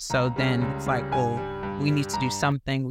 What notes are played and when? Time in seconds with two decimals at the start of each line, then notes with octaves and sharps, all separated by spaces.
0.10 C#2 A#5
0.36 C#3 G3
0.62 C#2
0.86 C#3 G3
1.11 G2 G#5
1.37 G3
1.63 G2
1.88 G3
2.14 G2 A#5